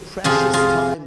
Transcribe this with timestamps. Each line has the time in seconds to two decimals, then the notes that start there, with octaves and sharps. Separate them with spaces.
0.24 F2 C3 F3 C4 F4 G#4
0.53 F4 G#4